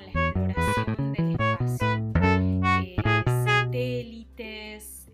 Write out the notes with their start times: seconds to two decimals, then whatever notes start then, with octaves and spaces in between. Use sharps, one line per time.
0.14 E2 C#5
0.35 F#2
0.56 E2 B4
0.67 G#2
0.77 A2
0.87 A2
0.99 C#3
1.18 E3
1.34 B2
1.39 A2 C#5
1.60 B2
1.81 A2 B4
2.15 E2
2.22 F#2 A4
2.64 F#4
2.98 G#2
3.05 A2 G#4
3.26 B2
3.47 G#4